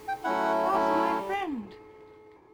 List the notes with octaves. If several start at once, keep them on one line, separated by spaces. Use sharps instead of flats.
G5
F#3 A3 C#4 E4 F#5
F#3 A3 C#4 E4
G3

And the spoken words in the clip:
He was my friend.